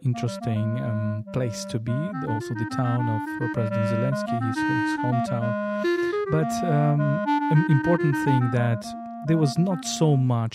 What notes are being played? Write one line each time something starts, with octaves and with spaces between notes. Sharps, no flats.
A#3
G3
A#3
G#3
G3
G#3
C4
D4
F4
D#4
C4
C4
D4
D#4
D#4
G3
G3
G#3
A#3
C4
D#4
D4
A#3
G3
G#3
F4
F4
G#4
G4
A#3
G#3
D4
D4
D#4
D#4
D#4
F4
D#4
D4
C4
G#3
G#3
A#3
G#3
A#3
A#3
C4
A#3